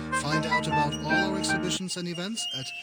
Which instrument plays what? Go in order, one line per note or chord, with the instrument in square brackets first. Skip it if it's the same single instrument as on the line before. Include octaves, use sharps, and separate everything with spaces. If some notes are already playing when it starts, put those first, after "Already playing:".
Already playing: [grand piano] D#2
[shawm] C5
[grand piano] D#3 A3 D#4 [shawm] C5
[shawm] B5
[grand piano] D#2 [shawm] A5
[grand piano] D#3 A3 D#4 [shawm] G5
[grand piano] D#2 [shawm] G5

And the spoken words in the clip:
Find out about all our exhibitions and events at